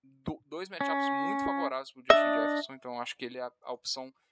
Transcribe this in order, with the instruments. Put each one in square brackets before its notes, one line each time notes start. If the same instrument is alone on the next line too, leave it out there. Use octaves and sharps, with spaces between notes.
[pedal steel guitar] C#4
[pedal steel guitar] D4 D#5 [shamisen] E5